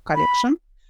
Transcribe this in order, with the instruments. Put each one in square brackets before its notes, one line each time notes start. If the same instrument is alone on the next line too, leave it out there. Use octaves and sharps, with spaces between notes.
[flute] B5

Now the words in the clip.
Collection.